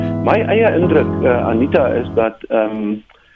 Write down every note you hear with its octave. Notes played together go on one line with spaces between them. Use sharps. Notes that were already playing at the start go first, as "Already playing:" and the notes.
Already playing: G#2 E3 B3 E5
F#2 E3 G#3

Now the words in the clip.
My eie indruk uh, Anita is dat ehm um,